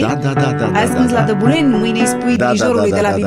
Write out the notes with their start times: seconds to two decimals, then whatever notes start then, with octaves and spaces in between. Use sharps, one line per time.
0.08 D3
0.36 D3
0.63 F#3
0.90 B3
1.19 D3
1.45 D3
1.73 F#3
2.00 B3